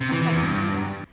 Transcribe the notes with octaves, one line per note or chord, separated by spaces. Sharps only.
C3
E3
E3
E2
G2